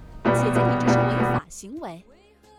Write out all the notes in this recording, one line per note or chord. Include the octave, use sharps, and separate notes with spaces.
B2 G3 B3
B2 G3 B3
B2 G3 B3
B2 G3 B3